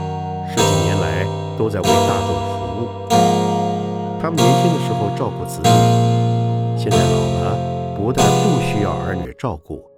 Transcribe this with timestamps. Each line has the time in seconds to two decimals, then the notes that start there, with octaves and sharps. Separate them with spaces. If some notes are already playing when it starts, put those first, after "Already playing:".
Already playing: F#2 D#3 F#3
0.58 G2 D#3 G3 C4 D#4
1.84 G2 E3 G3 A#3
3.10 G#2 F3 A#3
4.38 C3 F3 A#3 C#4
5.65 A#2 F3 G#3 C4 F4
6.91 F2 C3 F3 A3
8.18 C3 F3 G#3 B3 D4